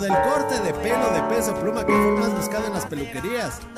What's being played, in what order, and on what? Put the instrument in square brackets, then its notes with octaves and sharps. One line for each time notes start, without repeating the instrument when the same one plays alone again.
[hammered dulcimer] D3 A#4 [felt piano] C#5 G5
[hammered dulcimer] F#3 A3
[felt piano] G#3 [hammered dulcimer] B4 C6 C#6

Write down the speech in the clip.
del corte de pelo de Peso Pluma que fue el más buscado en las peluquerías.